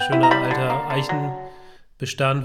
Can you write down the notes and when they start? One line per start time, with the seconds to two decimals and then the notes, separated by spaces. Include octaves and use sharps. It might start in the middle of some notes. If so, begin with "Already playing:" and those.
Already playing: B3 G5
0.12 E4
0.23 A#5
0.31 G3 B5
0.51 D3
0.70 A#3
0.90 D3
1.09 F#3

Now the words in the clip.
schöner alter Eichenbestand,